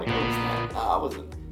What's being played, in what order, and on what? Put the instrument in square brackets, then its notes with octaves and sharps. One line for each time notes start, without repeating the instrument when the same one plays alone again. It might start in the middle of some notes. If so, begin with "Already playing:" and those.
[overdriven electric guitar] A#2 B3